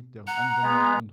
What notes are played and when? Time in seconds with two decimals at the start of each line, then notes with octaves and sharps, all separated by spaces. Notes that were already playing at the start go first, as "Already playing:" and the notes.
0.27 F#5 A#5
0.63 G#3 B3